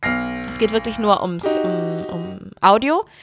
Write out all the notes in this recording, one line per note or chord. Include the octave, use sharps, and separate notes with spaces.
B1 F6 A#6 C7
D#4 F#4 G4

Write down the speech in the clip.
Es geht wirklich nur ums um, um Audio.